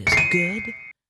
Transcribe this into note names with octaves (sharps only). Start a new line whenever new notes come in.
C#7
C7
D#7